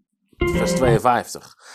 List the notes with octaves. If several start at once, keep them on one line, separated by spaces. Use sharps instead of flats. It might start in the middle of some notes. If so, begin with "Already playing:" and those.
E3 F4
F3 G3 E4 C5
D#1 C#3 F4 G5